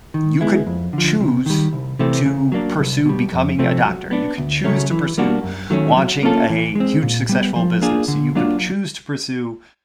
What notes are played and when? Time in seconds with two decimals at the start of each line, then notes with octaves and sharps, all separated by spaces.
0.14 D#3
0.41 G#3 B3 E4
0.67 F2
0.93 D3
0.98 F3
1.21 C3
1.46 D#3 G3
1.73 C2
1.99 C3 E3 A3 C4
2.26 C#3
2.52 F#3 A#3 D4
2.78 C2
3.05 B2 G3
3.32 F2
3.59 C3 F3 A3 C4
3.85 F#3
4.11 B3 D4
4.38 D2
4.64 C#3 F#3 A3 C#4
4.91 E3
5.18 G3 A#3 D4 F#4
5.44 F#2
5.70 D#3 F#3 A3 C#4
5.97 F#3
6.23 A#3 C#4 F4 A4
6.50 E3
6.75 G#3 C4
7.02 A#2
7.29 G3 B3
7.56 F3
7.82 A#3 D4 F4 G#4
8.08 D3
8.35 F#3 A#3 D4 F4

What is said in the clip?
You could choose to pursue becoming a doctor. You could choose to pursue launching a huge successful business. You could choose to pursue,